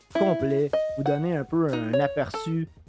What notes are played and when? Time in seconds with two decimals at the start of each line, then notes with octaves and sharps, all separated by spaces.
0.15 E4
0.73 D#5
1.06 F#5
1.73 D#4
1.93 C#5
2.34 A4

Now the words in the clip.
complet, vous donner un peu un aperçu